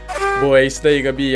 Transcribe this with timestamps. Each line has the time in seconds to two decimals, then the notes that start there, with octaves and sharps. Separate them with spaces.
0.09 F#5
0.14 D5
0.19 G4